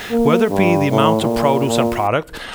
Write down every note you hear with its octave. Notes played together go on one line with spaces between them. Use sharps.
A#3
G2
A2
A#2
A#2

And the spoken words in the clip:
whether it be the amount of produce and product